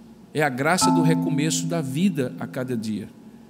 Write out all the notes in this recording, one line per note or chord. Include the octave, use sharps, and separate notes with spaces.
E3 C4 G#5 A5 E6